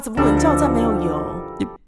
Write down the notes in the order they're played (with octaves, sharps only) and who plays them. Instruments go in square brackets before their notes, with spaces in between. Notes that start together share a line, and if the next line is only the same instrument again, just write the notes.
[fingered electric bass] D2 [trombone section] B2 D#3 F3 [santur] G3 A4 A#5 [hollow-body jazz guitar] D4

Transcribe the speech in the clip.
怎么可能加油站没有油？一